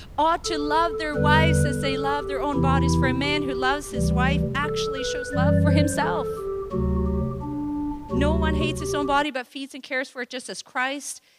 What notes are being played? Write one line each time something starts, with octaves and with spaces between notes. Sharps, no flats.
A4
E2 D3 G3 B4
A4
G4
E2 C3 E3 E4
G4
D2 C3 E3 G3
A4
B4
F#2 E3 G3 D5
C5
A4
G4
D2 C3 F#3 F#4
G4
D4
D2 C3 F#3 F#4
G4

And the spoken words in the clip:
ought to love their wives as they love their own bodies, for a man who loves his wife actually shows love for himself. No one hates his own body, but feeds and cares for it just as Christ